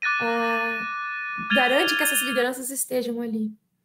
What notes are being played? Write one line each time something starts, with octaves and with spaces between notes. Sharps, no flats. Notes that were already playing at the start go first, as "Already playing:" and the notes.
D6 F#6 A6 A#6 D#7
F6 G#6 A6 D#7 F7 G7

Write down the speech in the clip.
uh, garante que essas lideranças estejam ali.